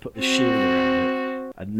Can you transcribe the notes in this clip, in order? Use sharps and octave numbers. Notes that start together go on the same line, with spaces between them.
C4 F#4